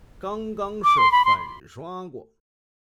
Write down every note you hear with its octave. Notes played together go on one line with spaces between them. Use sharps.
D6
C6
B5
C6